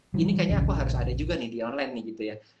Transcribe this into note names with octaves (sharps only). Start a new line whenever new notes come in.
E3 F3 G3
A#1 E2 C#3